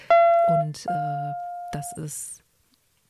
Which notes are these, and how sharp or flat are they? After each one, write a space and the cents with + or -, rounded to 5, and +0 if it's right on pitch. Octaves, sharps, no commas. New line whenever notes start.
F5 -45
F5 +15